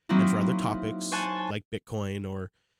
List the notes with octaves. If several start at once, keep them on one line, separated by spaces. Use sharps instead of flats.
F#3 A#3 C4 D#4 E4
C5 C#5 G#5 A5 F#6